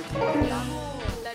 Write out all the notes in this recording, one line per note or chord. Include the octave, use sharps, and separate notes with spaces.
C#5
A#4
D#5
D4
B3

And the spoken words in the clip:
trouvé l'amour, la